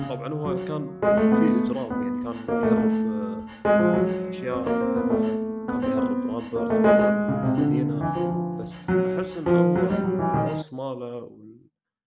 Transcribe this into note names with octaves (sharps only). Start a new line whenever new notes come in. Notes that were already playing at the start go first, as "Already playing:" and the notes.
Already playing: C#3
F#3
G#3
A3
B3
B3
A#3
A3
A3
G#3
F3
F#3
C4
A#3
C4
B3
A3
B3
C4
B3
A#3
A3
G#3
G#3
C#3
C3
D3
E3
F3
F3
F#3
F3
F#3
G3
F#3
E3
D#3